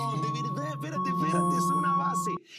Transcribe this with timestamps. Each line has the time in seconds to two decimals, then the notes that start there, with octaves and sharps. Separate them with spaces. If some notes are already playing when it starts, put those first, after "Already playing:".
Already playing: C#3 C#6
0.14 D#3
0.95 F#3 C#6
1.08 F3
1.21 D#3
1.34 F3